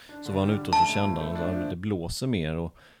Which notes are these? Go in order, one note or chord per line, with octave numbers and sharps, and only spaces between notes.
D4
D3
G3
G3
A3 A5
A2
F3
A3
D4
F3